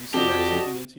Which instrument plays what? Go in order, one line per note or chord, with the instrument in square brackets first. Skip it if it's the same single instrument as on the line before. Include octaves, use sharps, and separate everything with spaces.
[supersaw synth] F2 [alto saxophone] F#4 [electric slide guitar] G4 [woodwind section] D5 D#5 A5